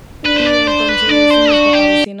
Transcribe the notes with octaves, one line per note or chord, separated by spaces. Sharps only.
D4 B4
C5
D5
C5
B4
D4 D5
C5
F#4
G4